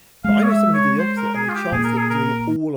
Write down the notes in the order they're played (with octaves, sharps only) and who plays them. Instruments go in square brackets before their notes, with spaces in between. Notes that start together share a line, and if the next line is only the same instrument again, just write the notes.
[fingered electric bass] G#3 [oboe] F5
[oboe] C#5
E5
C#5
C5
A#4
G#4
F4
G4
[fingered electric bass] A#2 [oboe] G#4
[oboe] A#4
G#4
A#4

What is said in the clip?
But I know someone who did the opposite, and they chanced it doing it all